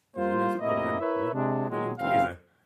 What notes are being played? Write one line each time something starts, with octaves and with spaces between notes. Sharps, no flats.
G3 A#3 F4 C5
A2 C3 A#3 E4 D#5
E4 A#4 B4 C#5 E5
C3 G#3 D4
A#2 D#3 F#3 G#3
F#1 E2 C4 F5